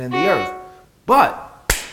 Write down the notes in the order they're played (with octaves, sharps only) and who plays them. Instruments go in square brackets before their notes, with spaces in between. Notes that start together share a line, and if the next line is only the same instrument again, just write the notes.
[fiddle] F#4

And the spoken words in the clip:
and the earth. But